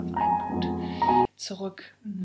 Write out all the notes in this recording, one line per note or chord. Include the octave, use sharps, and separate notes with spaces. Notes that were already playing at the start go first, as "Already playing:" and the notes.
Already playing: F2 F3 G#3 B3
A#5
G#5
F2 F3 G#3 B3
A#5
B2 G#5